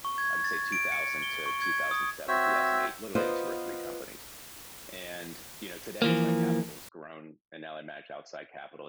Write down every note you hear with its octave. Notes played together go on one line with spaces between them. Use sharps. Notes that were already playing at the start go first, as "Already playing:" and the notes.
C#6
G#6
A6
D7
C#7
G7
C#6
G#6
D#6
C4 F#4 C5 C#5 E5 E6
B3 F4 B4 C5 D5 D#5
E3 F3 A#3